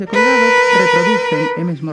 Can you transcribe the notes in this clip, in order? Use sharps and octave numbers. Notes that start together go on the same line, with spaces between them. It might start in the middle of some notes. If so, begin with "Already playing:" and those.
A#4 B4